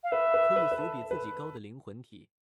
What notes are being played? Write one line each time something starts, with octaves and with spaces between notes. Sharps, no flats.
F5
B4 E5
B4
B4
B4
A4
B4